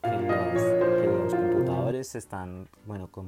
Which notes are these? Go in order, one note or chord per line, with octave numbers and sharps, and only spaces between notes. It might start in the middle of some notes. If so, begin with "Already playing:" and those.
A#2 F5
F3 D#5
A#2 C#5
F3 C5
A#2 A#4
F3 F4
C3 F4